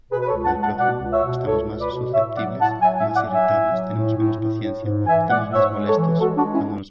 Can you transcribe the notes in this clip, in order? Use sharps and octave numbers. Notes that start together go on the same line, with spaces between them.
B2 G#4 B4
B4
A4 C#5
C#2
F#5 A5
G#3
F#5 A5
B2 D5 F#5
C#2
C#5 E5
B2
C#2 A4 C#5
C#2
B4 D5
B2
A2 C#5 E5
F#3 D5 F#5
A2 F#5 A5
F#3 E5 G#5
E5 G#5
A2
D5 F#5
F#3
E5 G#5
A2
F#3
A2
A2
A2
A2
G#2
E3 E5 G#5
G#3 D5 F#5
G#2 C#5 E5
G#3
A4 C#5
E3
G#3 F#4 A4
D4 F#4
G#3
C#4 E4